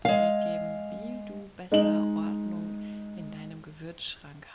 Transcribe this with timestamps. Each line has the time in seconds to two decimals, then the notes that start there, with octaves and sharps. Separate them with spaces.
0.05 G#3 F5
1.72 G#3 D#4 D#5 F#7